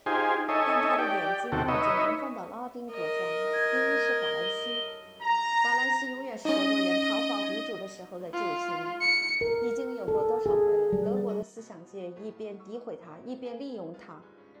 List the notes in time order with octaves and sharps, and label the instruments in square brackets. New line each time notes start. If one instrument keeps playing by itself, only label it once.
[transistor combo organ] D#4 F4 G4 G#4 C5 G#5
D#4 A4 C#5 D#5 E5 G#5
G4 D5 G5
D#2 C3 F#4 A4 G5
D#4 B4 C#5 D#5 E5
[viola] A#4 D#5
[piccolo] G#6
G7
[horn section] A#5
[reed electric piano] C#4 D#4 [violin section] D#5
[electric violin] F4
C#7
[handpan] A#4
A4
G#4
G3